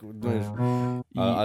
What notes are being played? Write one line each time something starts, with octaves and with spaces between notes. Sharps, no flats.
G#2
B2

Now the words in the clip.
знаешь. А,